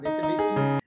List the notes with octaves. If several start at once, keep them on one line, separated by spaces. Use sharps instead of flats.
D#4
D#4
G#4
C#3